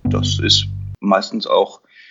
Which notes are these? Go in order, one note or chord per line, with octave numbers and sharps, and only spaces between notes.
G1 G2 D3 B3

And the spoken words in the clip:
Das ist meistens auch